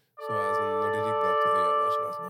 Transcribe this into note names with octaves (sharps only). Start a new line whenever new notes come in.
A4 D5